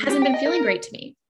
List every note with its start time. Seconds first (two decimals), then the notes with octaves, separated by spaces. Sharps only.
0.10 G4
0.22 G5
0.34 D#5
0.46 A#4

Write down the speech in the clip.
hasn't been feeling great to me.